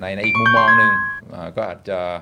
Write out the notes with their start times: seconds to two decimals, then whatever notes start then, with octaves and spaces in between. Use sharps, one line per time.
0.24 D7
0.35 C#6
0.46 G6
0.57 C6
0.68 G#6